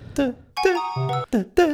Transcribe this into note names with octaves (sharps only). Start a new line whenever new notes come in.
F#5 G#5 C#6
A#5 D#6
C3
B4 F#5 E6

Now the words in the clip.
Te, te, te, te, We mogen, dat, te.